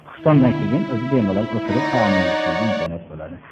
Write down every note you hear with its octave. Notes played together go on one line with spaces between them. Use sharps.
E4
D#4 C#5 D5 F#5